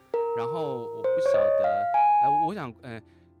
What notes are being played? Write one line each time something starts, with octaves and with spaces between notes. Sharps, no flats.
A#4
C5
C#5
D#5
F5
G#5